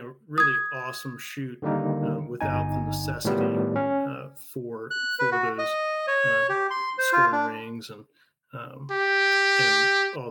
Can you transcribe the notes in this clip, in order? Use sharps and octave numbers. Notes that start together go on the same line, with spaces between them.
D#6 G#6
D3 D#3 G3 A#3 D#4
G1 D#4 G#5
A2 D#3 G3 B3 F4
C#4
F#6
B4
F#4
D#5
C#5
G4
C6
C5
F4
D4
G4